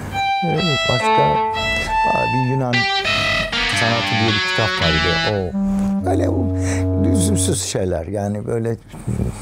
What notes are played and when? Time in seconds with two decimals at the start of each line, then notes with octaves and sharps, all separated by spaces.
0.12 G5
0.56 E5
1.02 A3
1.54 E5
1.88 A5
2.74 G4
3.06 D#5 E5
3.53 A#3 B3
3.72 G2
4.28 F#3
4.82 E3
5.52 G3
6.01 F#2